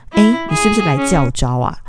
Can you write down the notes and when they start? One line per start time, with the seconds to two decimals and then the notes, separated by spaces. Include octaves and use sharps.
0.13 E4
0.50 G#4
0.97 C#4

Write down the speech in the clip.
哎，你是不是来教招啊？